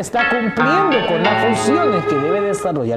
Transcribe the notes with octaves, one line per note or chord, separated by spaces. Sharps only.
C#4 A4
D#3 A3
C#5 D5
A2 F#4 F5
G#4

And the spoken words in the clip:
está cumpliendo con las funciones que debe desarrollar.